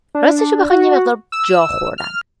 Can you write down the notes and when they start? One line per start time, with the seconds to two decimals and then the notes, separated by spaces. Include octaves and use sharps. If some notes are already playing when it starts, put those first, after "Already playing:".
0.15 D4
0.70 F#4
1.32 E6
1.98 F6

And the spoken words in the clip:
راستشو بخوان یه مقدار جا خوردم.